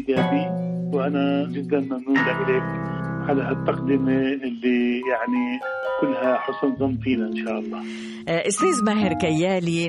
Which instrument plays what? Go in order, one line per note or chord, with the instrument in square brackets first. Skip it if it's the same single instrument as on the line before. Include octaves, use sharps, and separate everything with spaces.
[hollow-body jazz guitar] B2 F3 C#5 F#5
[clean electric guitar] C2 E3 G#3 A4 A#5
[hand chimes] B5
G#5
C5 G5 F6
C5 D#5 B5
D#5 G#5 A#5 C#6 A6
[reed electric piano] D2 A2
A3 F4
G3 A#3 D#6
E2 G2 B3 D#4 F5 G#5